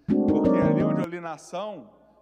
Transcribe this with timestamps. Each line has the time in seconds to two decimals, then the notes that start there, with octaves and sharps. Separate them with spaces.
0.09 G#3 A3 C4 D4 F#4
0.28 D#4 A#4
0.44 F#3 C4 D4 A#4 C#5 D5
0.62 D#3 A#3
0.80 D#5